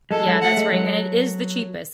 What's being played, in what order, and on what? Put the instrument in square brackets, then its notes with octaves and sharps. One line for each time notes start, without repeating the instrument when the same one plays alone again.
[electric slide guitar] G#3 [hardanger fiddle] A4
[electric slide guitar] F#3
[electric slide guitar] A3 [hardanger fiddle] F#5
[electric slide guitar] G#3
F#3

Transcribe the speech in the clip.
Yeah, that's right. And it is the cheapest.